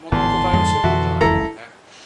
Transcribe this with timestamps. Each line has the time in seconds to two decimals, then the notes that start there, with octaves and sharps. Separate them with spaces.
0.12 G#1 E2 A2 D3 A5 C6
0.53 F2 G#2 D3 F3 G#3
0.84 F2 B2 D3 E3 F#4 E5
1.21 F#1 C#2 D3 E4 A4 A#5